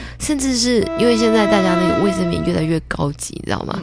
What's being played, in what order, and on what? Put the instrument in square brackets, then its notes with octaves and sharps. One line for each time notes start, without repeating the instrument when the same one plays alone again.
[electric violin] E4 E5